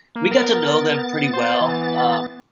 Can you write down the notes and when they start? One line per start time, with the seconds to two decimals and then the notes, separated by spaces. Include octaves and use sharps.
0.16 A#3
0.31 B3 A#4 A6
1.33 C5
1.61 E3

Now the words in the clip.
we got to know them pretty well. Um,